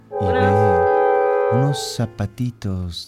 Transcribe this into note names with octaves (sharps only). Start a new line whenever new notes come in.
G#4 A4 B4 C#5 G5